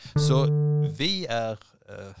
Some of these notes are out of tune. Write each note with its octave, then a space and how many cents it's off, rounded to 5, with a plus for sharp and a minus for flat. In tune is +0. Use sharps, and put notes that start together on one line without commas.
D3 +20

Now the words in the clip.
Så vi är,